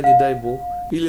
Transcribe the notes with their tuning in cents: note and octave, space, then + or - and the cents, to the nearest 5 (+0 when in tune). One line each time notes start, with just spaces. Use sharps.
F5 +30